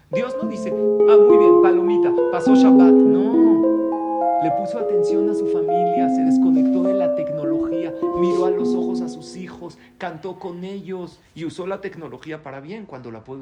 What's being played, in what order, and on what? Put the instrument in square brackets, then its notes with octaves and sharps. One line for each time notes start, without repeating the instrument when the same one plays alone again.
[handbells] C5
A3
G#4
G#4
F4
F4
A5
B4
C4
G#4
A3
E4
C5
G#5
F5
D5
G#4
E4
G#4
F5
C4
C4
D5
D5
D5
E4
C5
F4
G#4
B3